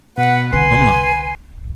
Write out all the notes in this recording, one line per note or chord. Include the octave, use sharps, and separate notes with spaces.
B2 B4 F#5
C2 D3 B4 G#5 C6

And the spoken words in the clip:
vamos lá.